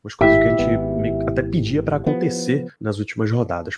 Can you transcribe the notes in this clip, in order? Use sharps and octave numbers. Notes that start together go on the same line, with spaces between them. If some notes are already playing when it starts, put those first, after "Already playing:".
G#1 E4 G4 E5
G#1 B3
F3 B3